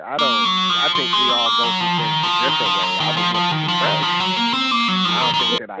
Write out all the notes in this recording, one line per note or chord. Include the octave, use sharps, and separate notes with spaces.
A#3
F#3
F3
F3
G#3
C4
A#3
F#3
F3
D#3
F3
D#3
F3
F#3
D#3
F3
F3
D#3
F3
D#3
F3
F#3
A#3
C4
A#3
F#3
F3
D#3
D#3
F3